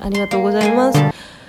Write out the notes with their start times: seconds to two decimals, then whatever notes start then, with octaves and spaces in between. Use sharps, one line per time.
0.14 C6
0.31 A#3
0.61 G#3 A#3 G#5
0.94 B2 D3 G3 A5